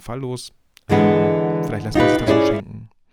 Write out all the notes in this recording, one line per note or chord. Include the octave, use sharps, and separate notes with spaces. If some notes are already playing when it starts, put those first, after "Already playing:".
D3 E3 G#3 B3
D#4 F4 G4 B4
C#4 E4 G#4 C5 D5